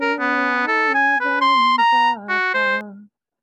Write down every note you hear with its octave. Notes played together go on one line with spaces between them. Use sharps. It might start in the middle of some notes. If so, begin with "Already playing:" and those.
A#4
B3
A4
G#5
B4
C6
A#5
F#4
C5